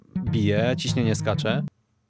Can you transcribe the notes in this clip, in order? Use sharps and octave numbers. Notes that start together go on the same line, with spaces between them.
F#3
G2 D3 D#3 F3
E3 F#3
G#2 D#3 F3
D3 E3
D#3
D3 E3
A3
D3 F#3 G#3